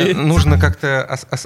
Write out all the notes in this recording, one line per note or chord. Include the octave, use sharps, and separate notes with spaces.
F2
F2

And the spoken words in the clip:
нужно как-то...